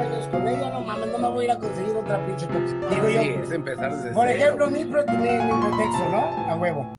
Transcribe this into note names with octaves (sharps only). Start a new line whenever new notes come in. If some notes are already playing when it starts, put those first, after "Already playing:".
Already playing: C#3 E3 F#5
B2 F#3 F5
E5
A#2 F#3
C#5
D5
A2 F3 D#5
C3 E3
C#3 E3
C3 F3
D5
C#3 F#3 D#5
C3 F3
A#2 F#3 F5
A2 F#3
A#2 F3
A#2 F#3 F5
F5
F#5
G#5
A#2 F3 C#6
C6
B5
A#5
C3 F3 A5
G#5
A5
A2 E3 G#5